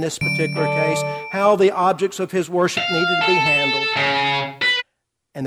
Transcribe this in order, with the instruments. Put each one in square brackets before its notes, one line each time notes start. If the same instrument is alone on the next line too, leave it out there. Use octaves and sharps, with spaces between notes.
[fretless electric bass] D3 F#3 C#4 [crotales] D7
[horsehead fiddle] A4 [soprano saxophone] D5
[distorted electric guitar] F5
A4
C#3
B4